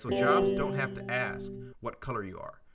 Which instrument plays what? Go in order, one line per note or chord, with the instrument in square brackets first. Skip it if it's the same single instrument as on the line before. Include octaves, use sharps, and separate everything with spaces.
[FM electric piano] B2 G3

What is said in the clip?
So jobs don't have to ask what color you are.